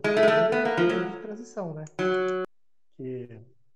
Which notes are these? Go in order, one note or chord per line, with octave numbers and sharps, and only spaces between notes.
G#3
A3
G#3
A3
B3
A#3
F3
F#3
F#3